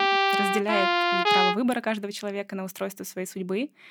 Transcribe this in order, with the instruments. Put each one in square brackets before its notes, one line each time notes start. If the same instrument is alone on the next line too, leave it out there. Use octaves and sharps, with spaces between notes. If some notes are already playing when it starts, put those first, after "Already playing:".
Already playing: [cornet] G4
F4
G#4